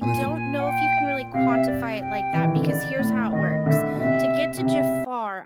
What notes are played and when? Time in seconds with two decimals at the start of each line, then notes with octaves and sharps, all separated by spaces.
0.01 A#2 G#5
0.34 G#5
0.60 F#5
0.67 G5
1.34 C3 F5
1.50 E5
1.67 D5
2.01 G5
2.33 E3
2.44 D#3
2.56 D3
2.66 C#3 D5
2.99 A2
3.33 D#3 D#5
3.66 D3 E5
3.95 B2
3.99 C3 E5
4.57 C3
4.65 C#3 E5